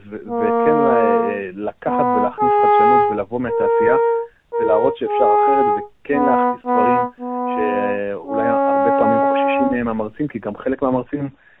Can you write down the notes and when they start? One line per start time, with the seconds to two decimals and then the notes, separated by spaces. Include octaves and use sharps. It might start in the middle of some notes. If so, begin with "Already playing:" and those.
0.28 A#3
1.88 B3
2.40 G#4
3.47 A#4
4.53 A#4
5.08 G#4
6.13 B3
6.67 B3
7.20 B3
8.26 C#4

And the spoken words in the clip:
וכן לקחת ולהכניס חדשנות ולבוא מהתעשייה ולהראות שאפשר אחרת וכן להכניס דברים שאולי הרבה פעמים חוששים מהם המרצים, כי גם חלק מהמרצים